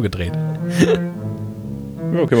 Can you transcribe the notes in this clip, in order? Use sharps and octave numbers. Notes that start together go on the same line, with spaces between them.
A#2 D#3
F3
G#1 A2
C#2
E3